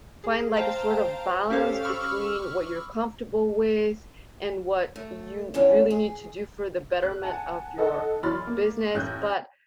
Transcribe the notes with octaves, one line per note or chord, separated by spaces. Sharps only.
G#4
C5 F5 G5 A5 A#5
C#4 G4 A4 C5 F5
B5 C#6 D6 E6 F6
A3
E2 B2 C#4 D4
G#4
F#6
F#5 G#5 A5
D#4 A4 D#5 F#5
E3 F#3 B5 C6 F6 A6
A#3
A1 F#6 G6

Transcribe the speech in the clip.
find like a sort of balance between what you're comfortable with and what you really need to do for the betterment of your business but